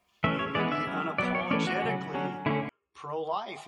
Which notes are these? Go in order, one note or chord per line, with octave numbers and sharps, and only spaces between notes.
E3 A3 C#4 E5
C#5
E3 G#3 B3 D5
E5
F#3 C#4
F#3 B3 D5
C#5
E3 A3 C#4 D5
F#4
C#3 F#3 C#4
D3 F#3 C#4
D3 A3 C#4 E4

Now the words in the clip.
They may be unapologetically pro-life.